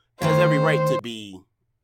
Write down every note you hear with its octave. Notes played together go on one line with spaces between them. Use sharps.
D2 D#3 C5 C#5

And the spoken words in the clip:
has every right to be,